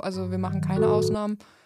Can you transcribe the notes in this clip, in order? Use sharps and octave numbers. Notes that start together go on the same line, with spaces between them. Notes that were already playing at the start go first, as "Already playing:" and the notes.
G2
D#3 F#3
A2 F#4 A4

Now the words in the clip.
Also wir machen keine Ausnahmen.